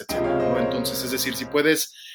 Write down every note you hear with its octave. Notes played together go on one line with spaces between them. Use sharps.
C#2 C3 F3 G#3 D#5 G5
C#5 F5
C5 D#5
A#4 C#5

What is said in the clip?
etcétera, ¿no? Entonces, es decir, si puedes,